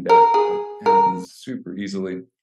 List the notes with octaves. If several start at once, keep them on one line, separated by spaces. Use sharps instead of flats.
A#4
G#4
A#4